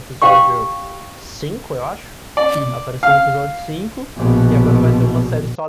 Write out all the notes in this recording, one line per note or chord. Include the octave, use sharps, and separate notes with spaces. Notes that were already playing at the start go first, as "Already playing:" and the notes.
G4 F5 G5 C#6
D5
F5
A#1 B2